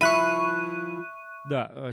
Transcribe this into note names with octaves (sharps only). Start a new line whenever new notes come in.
F3 E4 E5 B5 C#6 F#6 D#7